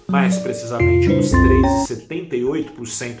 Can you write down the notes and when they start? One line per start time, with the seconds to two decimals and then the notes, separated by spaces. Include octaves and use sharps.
0.09 F#3
0.32 D5
0.80 F2 C3 F4 C7
1.06 C#3 G3 D4 E4 B4 C5
1.31 B1 F2 C4 F4 C6 A6
1.63 C#4 C#5 G5 A#5